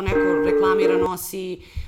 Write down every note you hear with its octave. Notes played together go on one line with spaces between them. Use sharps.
D4 G4 A#4
A4
D4 F4 G#4 A#4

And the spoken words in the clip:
neko reklamira, nosi,